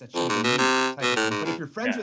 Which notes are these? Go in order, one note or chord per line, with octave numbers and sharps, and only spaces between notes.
F2
G#2
B2
C3
B2
A2
G#2
E2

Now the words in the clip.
That should have been me, type of thing. But if you're friends yeah.